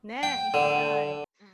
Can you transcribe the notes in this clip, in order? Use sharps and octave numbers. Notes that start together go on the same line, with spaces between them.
G5
D3